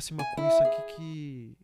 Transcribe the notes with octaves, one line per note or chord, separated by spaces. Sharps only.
G#5
E4
G#4